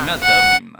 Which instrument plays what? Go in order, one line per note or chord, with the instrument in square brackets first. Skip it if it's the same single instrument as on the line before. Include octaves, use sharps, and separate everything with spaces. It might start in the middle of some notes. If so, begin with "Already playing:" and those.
[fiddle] F#5